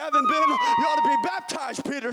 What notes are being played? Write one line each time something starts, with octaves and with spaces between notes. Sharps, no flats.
D#6
D#6
D6
C#6
C6
B5
A#5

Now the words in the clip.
haven't been, you ought to be baptized, Peter